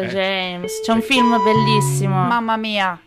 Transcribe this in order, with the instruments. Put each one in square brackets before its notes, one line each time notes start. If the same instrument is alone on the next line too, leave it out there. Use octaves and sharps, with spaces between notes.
[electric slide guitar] A4
[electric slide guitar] A4 [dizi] B5
[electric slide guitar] C#3 F#4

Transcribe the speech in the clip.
Etta Eh. James. C'è un film bellissimo, Mamma mia.